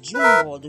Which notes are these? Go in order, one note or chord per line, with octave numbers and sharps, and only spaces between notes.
A#4 B4 E5